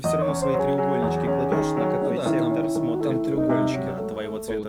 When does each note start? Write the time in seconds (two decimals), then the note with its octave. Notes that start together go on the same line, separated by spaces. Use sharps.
0.04 E2 D#5
0.22 C#5
0.28 C#4
0.42 C5
0.54 F#3
0.59 G#4
0.78 F#3 G#4
1.02 E2
1.27 C#4
1.52 D#3
1.77 F#3
2.01 C#4
2.26 D#3 E4
2.50 C#4
2.76 D#3
2.95 F#4
3.00 A3 E4
3.24 A3
3.37 D#4
3.49 C3
3.74 F#3
3.98 A3
4.24 A3